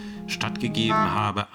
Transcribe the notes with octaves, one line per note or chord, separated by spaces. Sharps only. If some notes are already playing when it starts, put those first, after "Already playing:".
Already playing: G#3
F3
G#3
D#3
A3 F4 A4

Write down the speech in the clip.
stattgegeben habe.